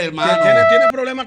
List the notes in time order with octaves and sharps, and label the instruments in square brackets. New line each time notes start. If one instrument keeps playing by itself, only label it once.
[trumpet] E5